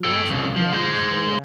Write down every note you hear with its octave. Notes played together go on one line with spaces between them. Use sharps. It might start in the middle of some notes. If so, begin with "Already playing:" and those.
A4 G5
C2 C#3
F3
G#3 C5